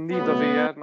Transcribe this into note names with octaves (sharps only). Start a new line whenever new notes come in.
B2 F#3 A3 B3